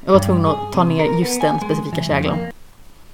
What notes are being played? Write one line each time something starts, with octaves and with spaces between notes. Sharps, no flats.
G2
G#4
C3
A#4
B3
G#5
G#3
E3
F2
A#3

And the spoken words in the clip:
Jag var tvungen att ta ner just den specifika käglan.